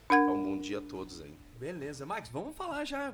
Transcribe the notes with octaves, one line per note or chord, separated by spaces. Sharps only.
D4 A#4 F#5 G#6